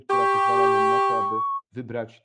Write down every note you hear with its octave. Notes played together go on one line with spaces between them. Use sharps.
G4 C#6